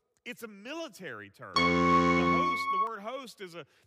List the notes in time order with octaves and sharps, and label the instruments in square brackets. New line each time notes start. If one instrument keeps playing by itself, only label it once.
[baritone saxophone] F2 [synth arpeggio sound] C#6